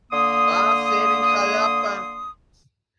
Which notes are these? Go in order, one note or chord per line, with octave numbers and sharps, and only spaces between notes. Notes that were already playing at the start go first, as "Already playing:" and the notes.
D3 A#3 C6 D#6